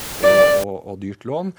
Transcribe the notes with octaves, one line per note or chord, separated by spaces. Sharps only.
D5